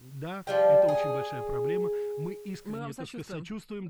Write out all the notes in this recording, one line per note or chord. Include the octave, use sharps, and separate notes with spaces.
F3 G3 G5
G#4